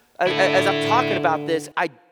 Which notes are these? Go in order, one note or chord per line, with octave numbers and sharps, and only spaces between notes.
D3 E4 A4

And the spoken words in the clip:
as I'm talking about this, I